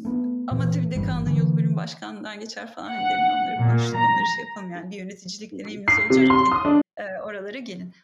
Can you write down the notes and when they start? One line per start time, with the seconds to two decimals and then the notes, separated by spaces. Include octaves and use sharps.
0.05 A3 B3
0.51 A#2 E3
0.95 G#1 G2 E3 G3
1.26 D3 E3
2.88 F#5
3.58 A#2
3.96 A#5
5.88 C7
6.10 C3
6.30 C6
6.51 D#6
6.65 D4